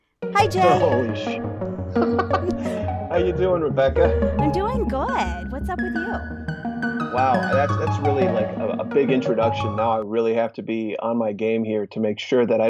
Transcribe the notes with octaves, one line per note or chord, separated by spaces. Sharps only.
F#3 A#4
G#2 C#5
F#3 D#5
C#5
G#2
C#5
G#2 C#5
G#2
A#3
G#2
F#3
F#2
A#3 A#4
F#2
F#2 C#5
A#3
F#3 D#5
G#5
F#2
F#5
G#3
C#5
D#2 A#4
C#3
C#3
C#3
D#2
A#4
D#2 C#5
G#3 C#5
C#3 G#5
C#2
C#2
C#3
A#3 F#6
C#2
C#2
C#2
A#3 G#6
A#3 F#6
D#2
D#2
D#3 F#6
A#3
A#3 F#6
D#3 D#6
G#2 F#6
F#3 G#6
F#6
G#2 D#6
G#2 C#6
G#2 G#5
G#2 F#5
F#3 C#5
D#5
G#2 C#5
A#3
A#3
A#3 A#4
D#3 C#5
D#3 C#5
G#2 G#5
G#2 C#6
D#6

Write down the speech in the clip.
Hi, Jay. Holy sh! How you doing, Rebecca? I'm doing good. What's up with you? Wow, that's that's really like a, a, big introduction. Now I really have to be on my game here to make sure that I